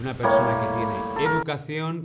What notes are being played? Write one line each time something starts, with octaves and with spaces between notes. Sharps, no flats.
A2 G3 A#3 C#5
A4
A#4